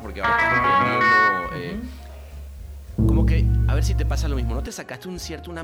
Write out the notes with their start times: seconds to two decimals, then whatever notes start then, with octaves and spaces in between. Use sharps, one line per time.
0.24 A#3
0.39 E4
0.52 B2
0.64 C#4
0.81 B2
1.01 F#4
2.98 B1 A2